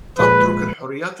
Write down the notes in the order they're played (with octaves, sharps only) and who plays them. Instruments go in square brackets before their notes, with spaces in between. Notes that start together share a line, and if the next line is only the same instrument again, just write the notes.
[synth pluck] A#2 F3 G#3 [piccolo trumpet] B4